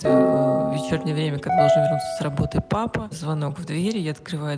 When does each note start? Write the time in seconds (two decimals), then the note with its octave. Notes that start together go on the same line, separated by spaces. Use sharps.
0.05 C4 F#4 A4 D#5
1.49 F#5
1.58 E5